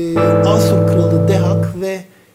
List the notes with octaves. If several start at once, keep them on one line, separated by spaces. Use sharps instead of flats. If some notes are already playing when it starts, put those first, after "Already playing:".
G#2 E3 A4 D5 D6 E6